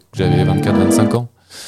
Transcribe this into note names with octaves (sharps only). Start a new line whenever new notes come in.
A2 D3 G5
G#3 A#3 B3 E4 D5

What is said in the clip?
j'avais 24-25 ans.